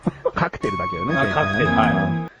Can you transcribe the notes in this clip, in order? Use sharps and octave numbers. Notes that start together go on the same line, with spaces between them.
C#6
E4 D#6 G#6
E3 A#3 C4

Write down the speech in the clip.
カクテルだけどね、正解カクテルはい。